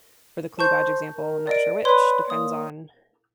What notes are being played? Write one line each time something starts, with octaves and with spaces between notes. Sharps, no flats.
C5 A5 C#6 G6
A#4
D5 D#5 D7
B4 C#5 C6
A#3 D#6